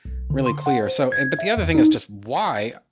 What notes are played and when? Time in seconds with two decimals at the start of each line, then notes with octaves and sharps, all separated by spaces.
0.05 B1
0.30 D3
0.46 C6
0.66 F#5
0.83 C5
1.12 G#6
1.39 E5
1.57 E2
1.75 D#4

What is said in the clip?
really clear. So, and, but the other thing is just why